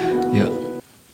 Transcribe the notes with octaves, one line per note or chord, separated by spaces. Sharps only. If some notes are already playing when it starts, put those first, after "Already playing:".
Already playing: E3 F#4
B3
B4